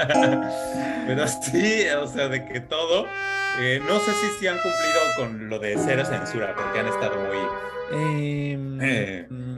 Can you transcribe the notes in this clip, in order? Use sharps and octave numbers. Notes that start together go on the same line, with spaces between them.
C4 D#4 E5 F5 G#5
G4
G#4
E5
E3 G#3 D#4 F#4
G3 B4 D6 G#6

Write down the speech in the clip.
pero sí, o sea, de que todo. Eh, no sé si, si han cumplido con lo de cero censura, porque han estado muy... Em, eh, mm.